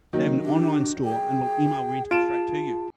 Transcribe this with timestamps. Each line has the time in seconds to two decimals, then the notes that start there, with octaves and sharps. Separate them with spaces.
0.13 D#3 F#3 A#3
0.43 D4 G4
1.04 G#4 G5
2.11 F4 A5 D7 E7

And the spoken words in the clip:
They have an online store and will email rental straight to you,